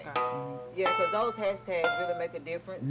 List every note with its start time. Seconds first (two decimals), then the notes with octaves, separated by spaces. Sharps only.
0.16 B2
0.86 A4
1.84 F5